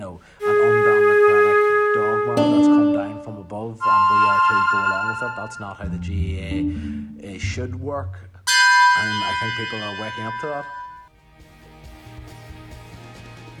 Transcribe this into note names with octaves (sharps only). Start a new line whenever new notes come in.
G#4
D4
A5 C6 F6
F2
E2
D4
A3
F#2
B5 F#6 G6 A6 C7 D#7